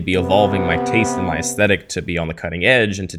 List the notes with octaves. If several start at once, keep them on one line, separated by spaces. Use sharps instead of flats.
C3 B3